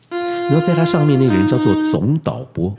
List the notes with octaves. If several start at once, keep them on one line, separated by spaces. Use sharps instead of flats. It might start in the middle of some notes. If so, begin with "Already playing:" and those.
F4
D#4
D#4